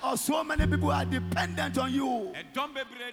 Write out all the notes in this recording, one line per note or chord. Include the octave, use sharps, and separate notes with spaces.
F#2 F3